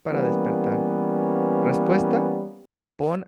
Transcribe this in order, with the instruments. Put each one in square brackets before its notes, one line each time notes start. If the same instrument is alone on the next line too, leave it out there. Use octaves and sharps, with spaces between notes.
[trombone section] E3 G3 A#3 B3 C#4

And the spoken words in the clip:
para despertar? Respuesta, pon